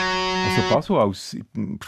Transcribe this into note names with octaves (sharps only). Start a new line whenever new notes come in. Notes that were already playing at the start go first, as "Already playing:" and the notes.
Already playing: F#3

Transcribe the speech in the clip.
also Basel als